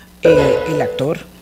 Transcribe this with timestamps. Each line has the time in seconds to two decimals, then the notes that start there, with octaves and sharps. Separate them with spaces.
0.25 B4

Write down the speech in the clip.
eh, el actor,